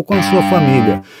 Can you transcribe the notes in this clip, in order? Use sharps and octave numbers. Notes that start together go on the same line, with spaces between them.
G2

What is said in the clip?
com a sua família.